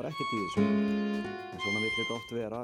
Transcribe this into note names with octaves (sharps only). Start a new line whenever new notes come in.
C#6
G#3 A3 C#4 F4
F#4
C6